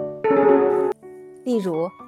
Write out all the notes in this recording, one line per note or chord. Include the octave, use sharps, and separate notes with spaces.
A4
C#4
G#4
C#4
F#4